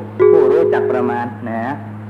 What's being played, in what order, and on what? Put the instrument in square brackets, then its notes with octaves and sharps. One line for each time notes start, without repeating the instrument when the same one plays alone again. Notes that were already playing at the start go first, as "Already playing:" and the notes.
[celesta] F#4 G#4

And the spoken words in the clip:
ผู้รู้จักประมาณนะ